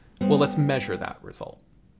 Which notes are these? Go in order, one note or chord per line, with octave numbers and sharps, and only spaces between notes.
G3 B3 C4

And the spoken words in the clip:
Well, let's measure that result,